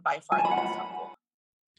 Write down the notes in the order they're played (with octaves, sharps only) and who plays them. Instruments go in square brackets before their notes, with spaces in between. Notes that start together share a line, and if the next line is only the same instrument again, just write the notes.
[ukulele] G#5
A5
B5
F#5
B5